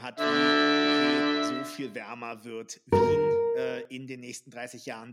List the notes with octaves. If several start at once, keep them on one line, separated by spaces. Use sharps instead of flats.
D3 E5
A#4